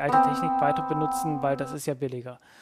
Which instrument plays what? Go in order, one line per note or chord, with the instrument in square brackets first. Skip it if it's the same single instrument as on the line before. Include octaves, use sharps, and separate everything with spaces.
[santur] B3 C4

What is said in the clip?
alte Technik weiter benutzen, weil das ist ja billiger.